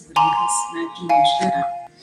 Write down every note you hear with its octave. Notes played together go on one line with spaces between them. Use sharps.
G#5 A#5 C6 D6 F7
F5 G#5